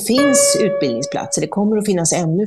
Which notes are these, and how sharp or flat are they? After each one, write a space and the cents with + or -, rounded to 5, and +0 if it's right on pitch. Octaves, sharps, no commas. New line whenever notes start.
C#5 +35